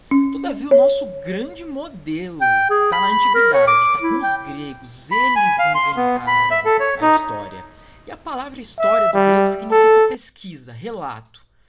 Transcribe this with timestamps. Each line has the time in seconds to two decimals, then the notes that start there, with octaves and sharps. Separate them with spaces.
0.11 C#4
0.71 C#5
2.41 G5
2.70 G#4
2.92 B5
3.11 B5
3.34 A#4
3.53 C#5
3.67 D6
4.02 E4
4.23 G5
5.12 B5
5.36 G#5
5.59 F5
5.75 C6
5.97 B3
6.27 B5
6.51 E5
6.65 A4
6.80 C#5
7.02 D#4
8.78 E5
9.14 G3
9.71 A4